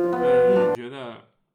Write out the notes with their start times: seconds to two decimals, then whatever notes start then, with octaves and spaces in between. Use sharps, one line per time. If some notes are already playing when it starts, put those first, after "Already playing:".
Already playing: F3 F4
0.13 B3
0.56 D4